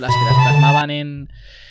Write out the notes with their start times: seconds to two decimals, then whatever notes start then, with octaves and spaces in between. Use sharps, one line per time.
0.09 B2 B5
0.30 C3
0.40 A5
0.50 D3